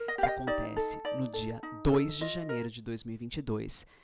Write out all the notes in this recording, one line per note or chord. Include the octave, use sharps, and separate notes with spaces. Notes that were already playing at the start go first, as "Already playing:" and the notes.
Already playing: A#4
D#5
G4 F5
D#5
D#4 D5
A4
D#4 D5
A4
D#4
A4
F4 D#5
A#4